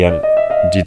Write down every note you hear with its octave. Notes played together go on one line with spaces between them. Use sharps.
D5
D#5
E5
D#5 F5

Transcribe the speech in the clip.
ja die